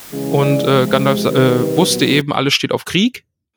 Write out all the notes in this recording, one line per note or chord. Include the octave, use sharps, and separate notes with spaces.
C#3 E3 G#3 C#4
D5
C3 F3 G#3
C3 D#3 G3 C4 B4
B4
A#2 F#3 B3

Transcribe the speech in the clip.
Und äh, Gandalf äh, wusste eben, alles steht auf Krieg.